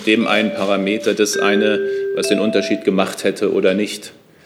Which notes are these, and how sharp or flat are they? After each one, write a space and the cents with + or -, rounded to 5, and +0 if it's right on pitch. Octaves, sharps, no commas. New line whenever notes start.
D5 -20
G4 +10
E5 -5